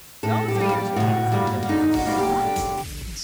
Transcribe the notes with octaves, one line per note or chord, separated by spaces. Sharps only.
A2 A4
G4
G3 A#3
G4
A2 F#4
G3 A#3
D3 D#4
F#4
G3 A#3
G4
D3